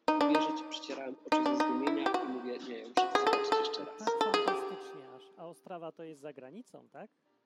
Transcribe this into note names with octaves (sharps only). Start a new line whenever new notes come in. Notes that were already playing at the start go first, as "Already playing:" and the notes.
D#4
D4
D#4
D#4
D4
D#4
E4
G4
F#4
F#4
G#4
A4
G#4
A4
A#4
A4
G#4
G4